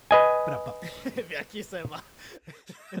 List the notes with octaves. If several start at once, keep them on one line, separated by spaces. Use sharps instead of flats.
B4 D#5 G#5